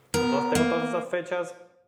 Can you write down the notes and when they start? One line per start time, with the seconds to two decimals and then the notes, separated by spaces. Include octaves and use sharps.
0.14 B3 A#4
0.55 A#3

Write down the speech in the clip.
Entonces tengo todas esas fechas